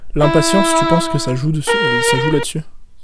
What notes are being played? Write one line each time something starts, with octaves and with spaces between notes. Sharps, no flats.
E4
A#4